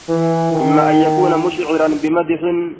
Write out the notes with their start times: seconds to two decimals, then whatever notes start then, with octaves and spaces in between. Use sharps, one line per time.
0.09 E3
0.52 D#3